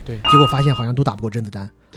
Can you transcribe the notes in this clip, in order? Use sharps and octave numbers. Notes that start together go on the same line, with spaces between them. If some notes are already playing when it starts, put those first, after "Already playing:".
D#6 F7